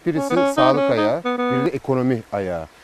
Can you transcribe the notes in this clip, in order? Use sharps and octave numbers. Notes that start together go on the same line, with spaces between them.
C#4
B3
C#4
D#4
B3
C#4
D#4
B3
B3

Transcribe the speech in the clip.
Birisi sağlık ayağı, biri de ekonomi ayağı.